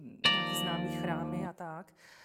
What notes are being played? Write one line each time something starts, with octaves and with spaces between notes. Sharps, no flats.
D#2 F3 D5 A#5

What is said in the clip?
nějaký známý chrámy a tak.